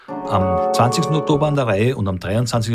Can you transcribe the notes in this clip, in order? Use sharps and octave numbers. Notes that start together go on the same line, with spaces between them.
C#3 F#3 A3 D4
G#4
F#4
A4
C#5
D5
D5
D5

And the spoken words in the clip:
am 20. Oktober an der Reihe und am 23.